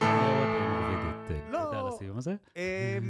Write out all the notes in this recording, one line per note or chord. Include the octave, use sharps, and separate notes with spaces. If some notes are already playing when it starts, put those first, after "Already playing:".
A1 A2 E3 A3 A4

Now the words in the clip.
אה, מאוד מורבידית, אה, לא, תודה על הסיום הזה.